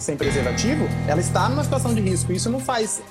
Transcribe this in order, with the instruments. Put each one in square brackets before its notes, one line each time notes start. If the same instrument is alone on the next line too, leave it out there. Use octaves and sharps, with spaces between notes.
[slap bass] E1 A#2